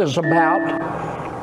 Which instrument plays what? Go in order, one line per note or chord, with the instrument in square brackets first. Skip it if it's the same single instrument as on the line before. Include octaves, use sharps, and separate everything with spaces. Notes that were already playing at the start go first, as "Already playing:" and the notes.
[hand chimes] D4 E4 E5 A6 A#6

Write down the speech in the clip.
is about